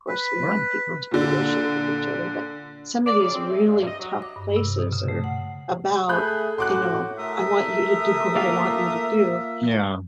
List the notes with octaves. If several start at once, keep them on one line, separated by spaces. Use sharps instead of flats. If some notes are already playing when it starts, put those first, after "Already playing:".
B4
A#2 D3
D5
C#3
C4
A3
G2
D#5
F#3
D6
G2
C3
B2
C#3
A3
F#5
A3 G#4 B5 F#6 G6
A2 F#4 C6 D6 F#6
A3 A#4 E5 D#6
A#3 F4 F5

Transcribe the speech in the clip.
course, we sure, want people sure. to negotiate with each other, but some of these really tough places are about, you know, I want you to do what I want you to do. Yeah.